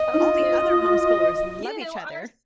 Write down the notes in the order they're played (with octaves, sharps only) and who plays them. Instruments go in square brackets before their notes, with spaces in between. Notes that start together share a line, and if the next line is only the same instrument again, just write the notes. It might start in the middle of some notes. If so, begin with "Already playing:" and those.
Already playing: [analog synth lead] D#5
[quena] D#4
F4